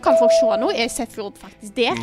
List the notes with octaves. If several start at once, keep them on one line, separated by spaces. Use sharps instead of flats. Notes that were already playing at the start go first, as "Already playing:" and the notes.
E5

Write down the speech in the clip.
Kan folk se noe? Er Sefjord faktisk der?